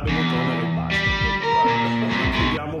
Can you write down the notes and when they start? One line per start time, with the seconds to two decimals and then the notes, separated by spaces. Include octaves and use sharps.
0.09 E2
0.91 G3
1.44 A#4
1.68 A#2
2.11 G2 C3
2.35 B2 G#3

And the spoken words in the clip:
Benetton era il basket. Ok, vabbè. chiudiamo